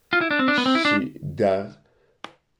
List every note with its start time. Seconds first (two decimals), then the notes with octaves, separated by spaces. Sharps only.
0.13 F4
0.21 E4
0.31 D4
0.39 C4
0.48 D4
0.58 B3
0.66 C4
0.75 E4
0.85 D4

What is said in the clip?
și, dar,